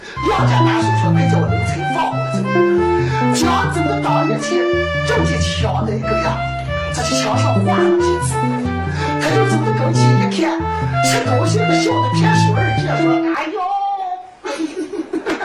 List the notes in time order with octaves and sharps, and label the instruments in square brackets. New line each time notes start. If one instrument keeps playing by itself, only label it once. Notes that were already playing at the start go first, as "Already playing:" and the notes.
[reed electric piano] C2 [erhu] C6
[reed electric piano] B2
[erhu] B5
[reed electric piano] E4
[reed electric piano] A2 [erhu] A5
[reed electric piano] E3
[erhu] G5
[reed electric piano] A2
[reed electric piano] F2 [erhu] F5
[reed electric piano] D3
[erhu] G5
[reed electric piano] C4
[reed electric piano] C3 [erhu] E5
[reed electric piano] G3
[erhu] C5
[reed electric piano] F4
[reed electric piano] E2 [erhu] A4
[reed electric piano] C3
[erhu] A4
[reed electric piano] B3
[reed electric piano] F2 [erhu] G4
[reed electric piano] D3
[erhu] F5
[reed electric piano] D4
[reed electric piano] D3 [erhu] E5
[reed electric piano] A3
[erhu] D5
[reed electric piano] F4
E2
D3
E2
F2
C3
A3
[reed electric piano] C2 [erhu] E5
[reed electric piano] C3
[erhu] F5
[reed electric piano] C2
[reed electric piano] E2 [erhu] D5
[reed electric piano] D3
[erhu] E5
[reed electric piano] C4
[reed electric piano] A2 [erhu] E5
[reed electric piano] G3
[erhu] D5
[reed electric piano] F4
[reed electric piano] E2 [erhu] B4
[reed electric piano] C3
[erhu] A4
[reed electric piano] B3
[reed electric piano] F2 [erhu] G4
[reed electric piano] D3
[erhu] A4
[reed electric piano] D4
[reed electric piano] B2 [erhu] G4
[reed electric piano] A3
[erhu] A4
[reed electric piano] B2
[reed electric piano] B2 [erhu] A4
[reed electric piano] G3
E4
[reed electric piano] E2 [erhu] A4
[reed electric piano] C3
[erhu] F5
[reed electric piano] C4
[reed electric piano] A2 [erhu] E5
[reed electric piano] E3
[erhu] F5
[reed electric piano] E4
[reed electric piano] A2 [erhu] B5
[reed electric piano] E3
[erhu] A5
[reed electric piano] A2
[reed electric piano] D2 [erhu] G5
[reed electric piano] D3
[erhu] F5
[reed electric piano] E4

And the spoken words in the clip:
杨家大叔说：“快叫我楼层放我走。”将走的当日前，正见墙那个呀，他去墙上画了那些字。他就走到跟前一看，是高兴的笑的撇手二见说：“哎呦，